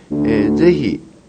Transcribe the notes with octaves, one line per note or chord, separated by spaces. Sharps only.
D2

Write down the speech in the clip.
えー、ぜひ